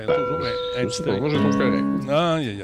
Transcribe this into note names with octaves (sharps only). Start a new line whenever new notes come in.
B4
C#3 G#3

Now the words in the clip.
Il y a Ben, toujours un, un petit pas, moi, je trouve correct. Non, aïe.